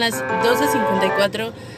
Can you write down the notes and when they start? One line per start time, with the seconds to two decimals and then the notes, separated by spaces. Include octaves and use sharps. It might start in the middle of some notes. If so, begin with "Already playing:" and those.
0.12 C3
0.29 A3
0.41 E4
0.62 C#5
0.79 C#5
0.97 G4
1.09 D5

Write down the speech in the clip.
las 12.54